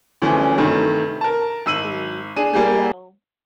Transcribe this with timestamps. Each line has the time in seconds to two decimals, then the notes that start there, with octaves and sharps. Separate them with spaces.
0.22 D2 E3 F3 C#4
0.58 G2 C3 D#3 A3
1.21 A#4 A5
1.66 G#1 E6 D#7 F#7
2.36 D4 G#4 D#7
2.54 G3 A#3 G4 G#4